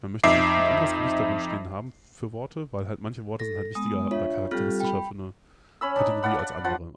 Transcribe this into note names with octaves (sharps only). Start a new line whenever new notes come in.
F2 D#4 E5 D6 C7
A4 A#6
G#3 B3 D#6
D4 F4 C#5 E5
G3 C4 F4 G4 A4 F6
G5 B5
C#4 B5 E6
D4 D#4
D5 F5 F#5 B5
D5
F3 F#5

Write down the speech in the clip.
Man möchte eigentlich ein anderes Gewicht darin stehen haben für Worte, weil halt manche Worte sind halt wichtiger oder charakteristischer für eine Kategorie als andere.